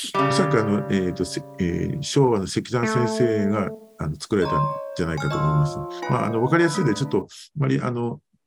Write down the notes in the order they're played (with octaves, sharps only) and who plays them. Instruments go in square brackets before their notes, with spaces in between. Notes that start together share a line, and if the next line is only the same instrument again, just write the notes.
[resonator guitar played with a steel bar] C#3 G3
[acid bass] A3
[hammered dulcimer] C5 C#5 [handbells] D#5 A#5
[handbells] G#5 F6
[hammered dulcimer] F3 [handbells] D#5 C#6 E6
[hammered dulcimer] D#4 B4 [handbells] E4 G#5
[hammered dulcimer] D4 E4
[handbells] A3